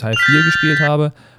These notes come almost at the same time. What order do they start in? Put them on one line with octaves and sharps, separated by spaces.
F7 F6 B6 G6 A6